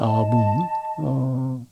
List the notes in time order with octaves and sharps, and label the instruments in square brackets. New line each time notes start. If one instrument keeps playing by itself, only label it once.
[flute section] D#5 A5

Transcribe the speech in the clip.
av bonden. Og